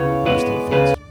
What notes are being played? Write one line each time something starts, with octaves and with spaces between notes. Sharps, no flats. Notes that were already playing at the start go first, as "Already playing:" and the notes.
Already playing: C#3 B3 E4 C#5
G#3 B3 B4
C#3 B4